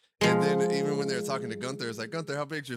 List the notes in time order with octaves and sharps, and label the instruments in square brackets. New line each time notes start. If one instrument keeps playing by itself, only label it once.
[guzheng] F3 G#3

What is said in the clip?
And then even when they were talking to Gunther, it's like, Gunther, how big's your